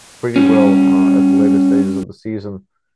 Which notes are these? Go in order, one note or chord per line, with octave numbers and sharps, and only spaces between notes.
G3 C#4